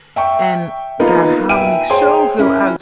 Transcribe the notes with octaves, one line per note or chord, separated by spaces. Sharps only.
E5 G5 C#6
A#3 B3 D#4 F4
E5 G5 G#5 D7 D#7
G#4 C5 C#5 G5 C6
C#4 E4 A#4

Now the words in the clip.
En daar haalde ik zoveel uit.